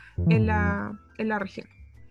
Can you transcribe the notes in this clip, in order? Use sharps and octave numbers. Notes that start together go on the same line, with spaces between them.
F2
E3
A2
F2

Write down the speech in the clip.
en la, en la región.